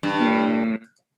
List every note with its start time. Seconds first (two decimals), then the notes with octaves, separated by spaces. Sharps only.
0.03 G2